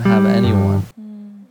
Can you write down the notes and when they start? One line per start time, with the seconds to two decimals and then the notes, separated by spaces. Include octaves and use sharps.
0.05 G3
0.44 G2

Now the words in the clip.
have anyone